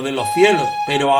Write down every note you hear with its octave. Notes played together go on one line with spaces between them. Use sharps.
G#5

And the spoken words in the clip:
de los cielos. Pero